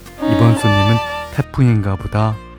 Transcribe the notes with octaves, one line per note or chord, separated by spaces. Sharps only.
C#4 D#4
D5 A5